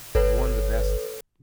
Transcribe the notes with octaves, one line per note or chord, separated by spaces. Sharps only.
G1 A4 B4 C#5